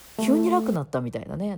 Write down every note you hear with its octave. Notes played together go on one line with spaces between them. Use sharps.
A3